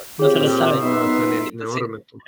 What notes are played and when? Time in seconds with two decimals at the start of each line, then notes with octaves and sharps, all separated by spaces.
0.19 C4 F4 G4 G#4 C#5 G5
0.81 F#2 B3 D#4 E5 C6